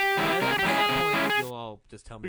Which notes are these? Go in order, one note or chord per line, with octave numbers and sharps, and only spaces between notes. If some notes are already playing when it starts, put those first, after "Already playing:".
Already playing: G4
E3 G#3 C#4 E4
C3 A#4
G#4
G4
E3 G#3 C#4 E4 G#4
C3
E3 G#3 C#4 E4
G#4